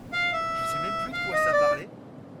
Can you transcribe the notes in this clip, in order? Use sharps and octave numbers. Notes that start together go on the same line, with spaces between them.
F5
E5
F5
D#5
D5